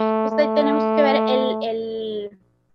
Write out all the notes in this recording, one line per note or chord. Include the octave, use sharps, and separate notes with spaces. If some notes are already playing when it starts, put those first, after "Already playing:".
Already playing: A3
A3